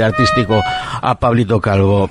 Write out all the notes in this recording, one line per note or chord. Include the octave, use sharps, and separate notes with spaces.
D#5
F#5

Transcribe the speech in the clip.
artístico a Pablito Calvo.